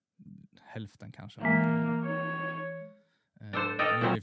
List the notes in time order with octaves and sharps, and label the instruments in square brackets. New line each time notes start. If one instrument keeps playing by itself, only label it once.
[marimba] E3 G#3 [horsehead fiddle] A#3
[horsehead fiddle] C#5
[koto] D4 A4 C5
A4 D5 D#5 F5 G5
A#2 C#3 F#3 C4